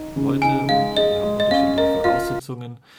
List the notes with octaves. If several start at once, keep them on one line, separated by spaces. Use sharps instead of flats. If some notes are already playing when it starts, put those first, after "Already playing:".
Already playing: D#4
C#3
D#4 G#5
G#3 F5
G#4 D#5
G#3
D#5
C#4 F5
A#4 D#5
F4 F5